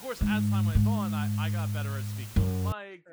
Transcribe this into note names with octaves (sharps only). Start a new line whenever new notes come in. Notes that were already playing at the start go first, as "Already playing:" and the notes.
G#2
G#2
F#2